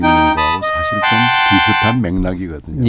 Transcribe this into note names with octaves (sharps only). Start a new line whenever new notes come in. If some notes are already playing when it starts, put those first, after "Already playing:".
D#4 G5
A5 B5 D#6
D#5
F#5 G5 A5 C6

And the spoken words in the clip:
있는 거하고 사실 좀 비슷한 맥락이거든요.